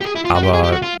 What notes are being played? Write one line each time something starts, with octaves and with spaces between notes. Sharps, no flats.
G4
G#4
E4
F4
F#4
G4
G#4
G4
F#4
F4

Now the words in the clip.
Aber